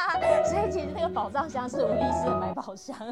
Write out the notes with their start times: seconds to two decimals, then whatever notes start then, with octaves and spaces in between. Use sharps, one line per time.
0.14 F#5
0.22 E5
0.29 F#3 D#5
0.47 E2
0.65 F#3
0.84 F#2
1.02 F#2
1.19 F#2
1.37 A2
1.55 A2
1.73 E3 C#5
1.82 D#5
1.92 E2 E5
2.01 G#5
2.09 E3 A5
2.27 F#2 D#6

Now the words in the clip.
所以其实那个宝藏箱是无意识的百宝箱。